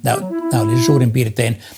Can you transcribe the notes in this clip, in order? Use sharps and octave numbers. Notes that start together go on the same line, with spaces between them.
G4
F#3
E4
E4
E4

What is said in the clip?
nämä olisi suurin piirtein